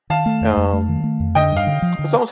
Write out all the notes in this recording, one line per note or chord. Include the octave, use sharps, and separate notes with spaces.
D#3 F5 A5
A3
F2
F2
A3
D#3
A3
F2
D3 D#5 G5
G2
F5
D3
F3
D3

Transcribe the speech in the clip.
pues vamos